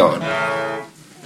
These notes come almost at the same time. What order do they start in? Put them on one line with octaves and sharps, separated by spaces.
E3 C#3 A2